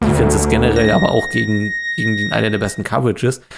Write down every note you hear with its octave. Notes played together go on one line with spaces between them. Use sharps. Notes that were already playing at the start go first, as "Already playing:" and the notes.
D2
A#6